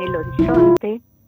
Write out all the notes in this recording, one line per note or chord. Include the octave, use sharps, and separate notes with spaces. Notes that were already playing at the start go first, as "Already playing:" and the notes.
Already playing: C5
C3
C3
F3 E4
C3 F4